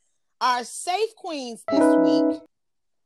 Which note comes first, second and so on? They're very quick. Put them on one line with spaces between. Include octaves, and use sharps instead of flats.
E5 C#4 D#4 B4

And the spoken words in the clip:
Our safe queens this week